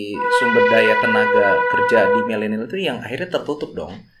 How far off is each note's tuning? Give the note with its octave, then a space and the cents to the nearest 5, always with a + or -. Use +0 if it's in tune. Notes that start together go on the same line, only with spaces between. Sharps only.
B4 -10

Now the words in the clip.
sumber daya tenaga kerja di milenial itu yang akhirnya tertutup dong